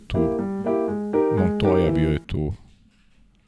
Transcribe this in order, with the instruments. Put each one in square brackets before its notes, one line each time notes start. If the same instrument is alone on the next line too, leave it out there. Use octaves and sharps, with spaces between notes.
[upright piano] A#3 E4 G4
G3
A#3 E4 G4
G#3
D#4 G4 A#4
G#3
D#4 G4 A#4
E3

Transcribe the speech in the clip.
tu Montoya, bio je tu